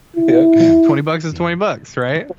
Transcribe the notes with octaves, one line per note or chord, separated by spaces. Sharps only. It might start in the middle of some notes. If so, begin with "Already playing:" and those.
E4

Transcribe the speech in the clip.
yeah. Twenty bucks is twenty bucks, right?